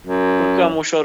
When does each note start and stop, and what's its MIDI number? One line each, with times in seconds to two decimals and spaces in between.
0.07 0.69 42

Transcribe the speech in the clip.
urcăm ușor,